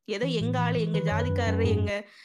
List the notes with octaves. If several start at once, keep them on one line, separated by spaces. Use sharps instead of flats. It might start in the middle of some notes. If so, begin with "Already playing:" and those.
E3
A2
E3
E3
D#3 B4
F#2 C#5
B4
F#2
F#2
G#2 G#4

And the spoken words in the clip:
ஏதோ எங்க ஆளு எங்க ஜாதிக்காரரு எங்க